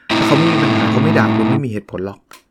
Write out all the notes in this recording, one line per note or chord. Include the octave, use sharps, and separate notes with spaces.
A2 C4 D#4 E4